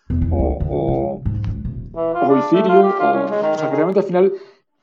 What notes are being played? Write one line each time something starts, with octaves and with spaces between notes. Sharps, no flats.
E2
E4
D2
D3
C#3
G#2
C#2
D#1
E3
F4
D4
A3
F4
G4
F4
C#4
G#3
D#3
D#3
G#4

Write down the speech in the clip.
o, o, Ethereum, o, o sea, que realmente al final